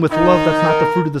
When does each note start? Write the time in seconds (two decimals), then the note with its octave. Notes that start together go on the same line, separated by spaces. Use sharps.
0.11 D#3 D#4
0.66 A#4